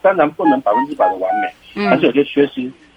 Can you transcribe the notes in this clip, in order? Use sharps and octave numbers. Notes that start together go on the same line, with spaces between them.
G#5
A#5
G#5
F#5
F5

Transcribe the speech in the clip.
当然不能百分之百的完美，还是有些缺失。